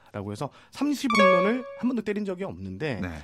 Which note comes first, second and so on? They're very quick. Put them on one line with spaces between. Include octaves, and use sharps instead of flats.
D6 C#6 C#5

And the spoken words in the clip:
라고 해서 30 홈런을 한 번도 때린 적이 없는데 네.